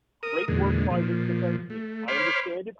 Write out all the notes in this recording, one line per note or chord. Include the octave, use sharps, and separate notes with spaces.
A#4 D#6
E2 A#2 D3 G#3
A#2 F3
A3
C5 C#5 B5 C6 D6 F6